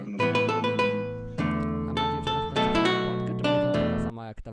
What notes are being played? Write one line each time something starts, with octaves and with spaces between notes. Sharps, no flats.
A2 E3 B3 B4
B4
A4
B4
B4
E2 D3 A3
A4
A4
B1 B2 A3 A4
E4
F#4
D4
E2 B2 A3